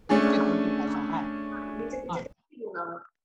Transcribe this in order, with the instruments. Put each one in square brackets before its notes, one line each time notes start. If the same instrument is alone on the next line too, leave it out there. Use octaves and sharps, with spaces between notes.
[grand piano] A3 C#4 D4 G#4